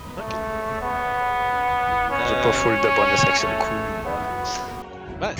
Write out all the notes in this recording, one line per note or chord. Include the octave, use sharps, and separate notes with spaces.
A3
B3
C#4
A3
B3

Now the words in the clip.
Ok. J'ai Euh, pas full de bonus action cool, moi. Ouais.